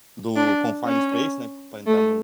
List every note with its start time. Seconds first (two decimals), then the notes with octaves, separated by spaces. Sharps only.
0.36 D4
0.86 C#4
1.87 A3